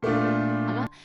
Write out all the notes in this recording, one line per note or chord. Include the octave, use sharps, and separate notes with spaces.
A#2 A3 D4 F4